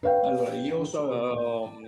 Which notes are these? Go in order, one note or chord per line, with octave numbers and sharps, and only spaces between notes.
B4 C#5 F5 G5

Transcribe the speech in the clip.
Allora, io sono...